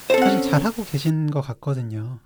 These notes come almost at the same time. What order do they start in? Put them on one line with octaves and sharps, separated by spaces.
C5 A4 C4 F#5 C#4